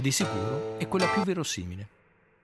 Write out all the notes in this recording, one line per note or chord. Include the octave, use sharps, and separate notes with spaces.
A2 A#5
A3 G4 C5